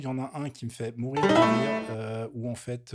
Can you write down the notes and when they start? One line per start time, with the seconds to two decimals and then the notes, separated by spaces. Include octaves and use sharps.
1.17 A4
1.23 G3
1.29 D#4
1.36 E4
1.42 A3